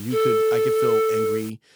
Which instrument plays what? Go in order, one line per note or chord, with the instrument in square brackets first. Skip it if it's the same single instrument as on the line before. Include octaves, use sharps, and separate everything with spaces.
[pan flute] A4